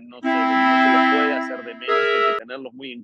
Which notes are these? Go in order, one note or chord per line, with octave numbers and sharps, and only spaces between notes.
C4 E4
G#4 A#4 E5